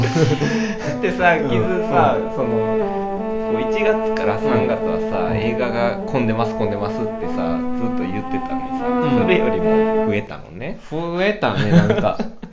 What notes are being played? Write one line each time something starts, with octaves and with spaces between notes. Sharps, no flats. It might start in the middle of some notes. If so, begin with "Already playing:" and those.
Already playing: C4
A3
B3
A3
A3
G3
A3
A3
A3
G3
A3
A3
B3
C4
B3
A3
A3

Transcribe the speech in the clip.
だってさ、うん傷さ、うんその、こう1月から3月はさ、うん映画が混んでます混んでますってさずっと言ってたのにさ、うんそれよりも増えたのね増えたね、なんか。